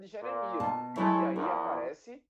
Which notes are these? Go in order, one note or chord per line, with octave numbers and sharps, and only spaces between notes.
A#2
B2 A5
E3 F#3 G#3 A3 E4 C#5
A#1 E2 A#4